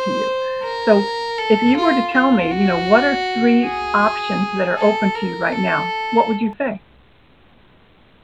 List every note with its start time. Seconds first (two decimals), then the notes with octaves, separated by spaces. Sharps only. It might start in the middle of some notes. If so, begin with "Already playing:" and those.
Already playing: C5
0.63 A#4
1.38 A4
1.76 F4
2.13 F4
2.51 F#4
3.65 G#4
4.77 A4
5.15 A#4
5.52 A4